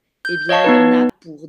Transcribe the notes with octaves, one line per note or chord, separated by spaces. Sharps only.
G6
C#5 D#5 F5 A5 C#6
B3 D#4 B4